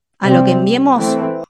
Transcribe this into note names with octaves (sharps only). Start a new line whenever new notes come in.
C3 G3 C4
E3 A3 C4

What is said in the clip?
a lo que enviemos